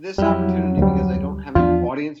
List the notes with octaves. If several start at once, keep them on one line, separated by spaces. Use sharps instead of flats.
F2 F#3 G3 E4
D2 G3
E2 F3 B3 D4 F4